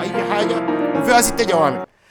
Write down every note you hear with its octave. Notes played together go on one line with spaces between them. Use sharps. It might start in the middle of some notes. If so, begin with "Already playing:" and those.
Already playing: C2 C3 F3
A#3 F4
F3 E4
E4
A#3 D#4
D4
A2 C#4
A#1
F#3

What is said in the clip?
أي حاجة وفيها ستة جوامع.